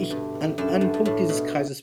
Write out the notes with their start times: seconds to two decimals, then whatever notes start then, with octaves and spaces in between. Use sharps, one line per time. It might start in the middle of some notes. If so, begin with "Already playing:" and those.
Already playing: B2 D3 D4 A4 E5
0.10 G2
0.58 F#2 D4 A4 E5
0.81 G2
0.94 G2
1.05 A2
1.29 B2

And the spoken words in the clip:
ich an einem Punkt dieses Kreises